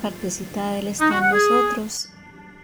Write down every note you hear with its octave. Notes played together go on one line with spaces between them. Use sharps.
D#4
F#4
F#5
G#4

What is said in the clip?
partecita de Él está en nosotros